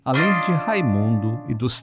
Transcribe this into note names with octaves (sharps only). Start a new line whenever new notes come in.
C#4 D4 F4 D#5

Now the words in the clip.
Além de Raimundo e dos